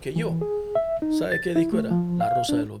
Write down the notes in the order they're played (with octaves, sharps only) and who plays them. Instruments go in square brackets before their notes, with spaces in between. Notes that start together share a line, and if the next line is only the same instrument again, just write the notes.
[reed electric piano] E3
G#4
E5
D#4
A6
E4
A3
F3
F5
D4